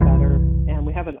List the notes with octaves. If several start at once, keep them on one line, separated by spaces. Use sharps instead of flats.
F#1 C2 E3